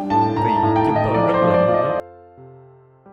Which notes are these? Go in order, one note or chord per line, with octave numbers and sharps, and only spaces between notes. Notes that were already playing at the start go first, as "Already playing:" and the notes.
Already playing: G3 D4 G5
A2 A5
A2 A#5
A5
A2
G5
A2
D#5
F3 D5
C5
F3
D5
F4
D#5